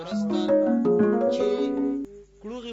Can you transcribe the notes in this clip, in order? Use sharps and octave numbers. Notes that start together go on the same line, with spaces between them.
G#3
D#4 F4
D#4 C#5
A#3 C#4
F3 G#4
G#3 F4
A#3
C#5
B3
B3 G#4
C#4
C#4